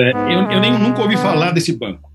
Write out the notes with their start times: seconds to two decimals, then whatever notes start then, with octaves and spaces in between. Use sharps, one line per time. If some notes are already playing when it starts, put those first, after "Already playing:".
0.12 G#2 B3
0.46 B2 G#3
0.79 G#3
1.13 D3 B3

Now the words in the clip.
É. Eu, eu nem, nunca ouvi falar desse banco.